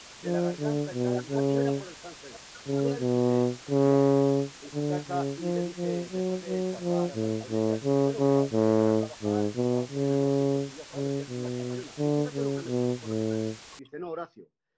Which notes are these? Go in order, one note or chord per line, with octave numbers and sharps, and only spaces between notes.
F3
D3
B2
C#3
C#3
B2
C#3
D3
C#3
F3
F3
F#3
F#3
F3
A2
A2
C#3
C#3
A2
G#2
B2
C#3
C#3
B2
D3
C#3
B2
A2